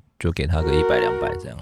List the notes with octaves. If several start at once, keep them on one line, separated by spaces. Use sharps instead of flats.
F#4 A#4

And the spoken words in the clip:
就给他个一百两百这样。